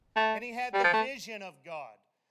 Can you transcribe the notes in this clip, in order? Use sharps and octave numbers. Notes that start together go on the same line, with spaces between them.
A3
G3
F3
A3